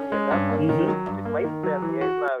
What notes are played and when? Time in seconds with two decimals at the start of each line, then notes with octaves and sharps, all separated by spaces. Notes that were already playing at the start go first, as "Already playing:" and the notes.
Already playing: C#4
0.12 G#3
0.31 G2
0.49 A#3
0.69 D#3
0.88 F#3
1.07 G2
1.25 A#3
1.44 D#3
1.63 F#3
1.82 E3
2.01 F#4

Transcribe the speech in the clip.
мне, да, потому Мгм. что то есть мои пациенты, я их знаю